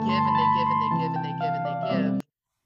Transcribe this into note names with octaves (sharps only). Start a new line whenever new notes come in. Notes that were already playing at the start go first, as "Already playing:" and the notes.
Already playing: G2 D3 A3 A5
C6
A5
B5
A5
B5
C6
C2 C3 E3 A5
G5
F5
D5
E5
E2 B2 G3 C4 D5